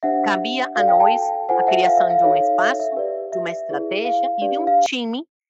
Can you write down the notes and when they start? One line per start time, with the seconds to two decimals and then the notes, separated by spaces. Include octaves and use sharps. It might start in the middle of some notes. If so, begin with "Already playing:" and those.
0.03 D4 G4 C5 E5 F#5
0.76 F#4 A4 D5 F5
0.88 F5 G5
1.00 G5 A5
1.49 F4 A4 C5 F#5 G#5
1.67 E5 F#5
1.85 F5
1.98 E5
2.10 F5
2.23 D#4 F#4 A4 C#5
2.59 E5
2.80 E5
2.96 G4 B4 D5
3.32 E5
3.69 E4 G#4 B4 D5
4.05 F5
4.41 D4 G4 B4 D5
4.67 F5